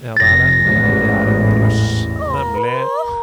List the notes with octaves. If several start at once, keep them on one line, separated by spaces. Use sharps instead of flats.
F1 A6 A#6
A1 E2 G#2